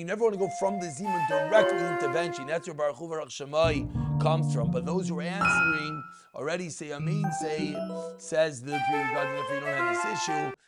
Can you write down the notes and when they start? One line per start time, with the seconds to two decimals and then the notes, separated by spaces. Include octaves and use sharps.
0.36 F5
1.05 A5
1.30 D#4 C#5
1.56 F4 G4 C#5 G5
3.64 A#1 D4
3.95 D3 A#3 C#4
4.63 F3
5.41 E6 F6 D#7
7.00 D#3
7.24 G5
7.41 D#4
7.58 F#3
7.75 E5
7.89 B4
8.72 G5
8.92 A4
9.16 C5
9.35 C6
9.48 C#5
9.65 E5
9.78 F4
9.98 A5
10.27 G4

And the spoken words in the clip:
you never want to go from the zimun directly into benching. That's where Baruch Hu Shemai comes from. But those who are answering already say Amin say says the previous God, and therefore you don't have this issue.